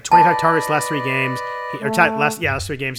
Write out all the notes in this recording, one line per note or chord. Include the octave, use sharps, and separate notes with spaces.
B4 D5 D#5 A5
A3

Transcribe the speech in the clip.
Twenty five targets last three games. He, or t- last yeah last three games.